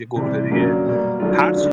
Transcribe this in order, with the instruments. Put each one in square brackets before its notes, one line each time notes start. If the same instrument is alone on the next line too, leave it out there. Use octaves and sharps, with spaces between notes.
[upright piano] C3 E3 G3
F#2 D3 F#3 A#3 D4
B2 G3 A#3
D#3 F#3 A3 D4 F4
D3 G3